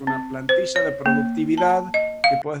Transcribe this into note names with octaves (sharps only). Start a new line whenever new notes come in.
C4
C5
C#5
A#3
A5
D#5
F5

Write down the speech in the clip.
una plantilla de productividad que puedes